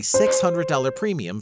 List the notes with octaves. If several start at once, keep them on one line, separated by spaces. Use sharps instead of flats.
C5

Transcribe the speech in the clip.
$600 premium